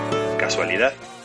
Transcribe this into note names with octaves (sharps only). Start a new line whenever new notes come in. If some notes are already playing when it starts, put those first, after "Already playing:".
Already playing: A2 F#3 A3 D4
A4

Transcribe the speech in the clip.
¿Casualidad?